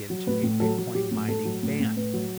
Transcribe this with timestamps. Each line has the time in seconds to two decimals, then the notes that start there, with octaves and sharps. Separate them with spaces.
0.10 F#3
0.27 A2 B4
0.43 A2
0.60 F#3 A4
0.78 F#3
0.95 F#3 G4
1.11 A2
1.28 A2 A4
1.45 F#3
1.63 A2
1.80 A2
1.96 A2 B4
2.13 F#3